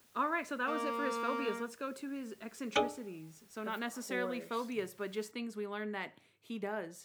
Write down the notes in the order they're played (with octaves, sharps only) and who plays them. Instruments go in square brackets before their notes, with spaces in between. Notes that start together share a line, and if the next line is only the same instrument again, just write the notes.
[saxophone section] A#3
[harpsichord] D4 D#4 G#4 A4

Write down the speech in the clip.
All right, so that was it for his phobias. Let's go to his eccentricities. So not necessarily course. phobias, but just things we learned that he does.